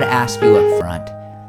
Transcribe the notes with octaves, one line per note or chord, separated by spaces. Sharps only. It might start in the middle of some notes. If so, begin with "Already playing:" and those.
Already playing: A#4
G#4